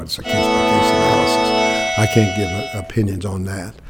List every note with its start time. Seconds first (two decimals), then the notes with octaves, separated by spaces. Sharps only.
0.24 A2 A3 B3 E5 F#5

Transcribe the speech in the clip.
It's a case by case analysis. I can't give uh, opinions on that.